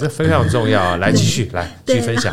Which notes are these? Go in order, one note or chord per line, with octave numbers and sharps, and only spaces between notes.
F#2 D#3
C4
A2 E3 C4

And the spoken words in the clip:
这非常重要啊！来继续来继续分享。